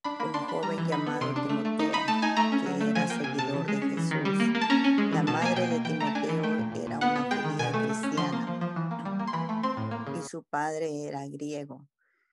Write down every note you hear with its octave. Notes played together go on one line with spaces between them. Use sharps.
D4 B5
A#3 B5
D4 C6
D4 B5
G3 A#5
E3
D#4 B5
B3
C3 C6
D4
A3
A3
D#4
D#4 B5
A3 A5
D#4 G#5
A3 A#5
C#4
F#3
A3
F3 G#5
A#3 G5
C3 G#5
C3 A5
E3
G#3
C#4
E3
D#3
G3
A#3
A#3
A5
C#4 A#5
C#4
G#3
E3
B2 A5
A#3 G#5
B2 G5
A#3
E3 G5
A3 A#5
A5
D4 G#5
E3
A3 G5
A#2
A#2
A#2
B3 F#5
B3
G#3 G5
D#3
B2 G#5
A3
A3
C#4
F3 C6
A#3
F3
F3
E3
A#3
G3
A#3
C6
E3 B5
A3
C4 C6
A2
A#3
C#3